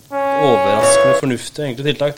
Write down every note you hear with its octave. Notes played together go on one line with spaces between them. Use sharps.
C#4
C#3 E3 C#5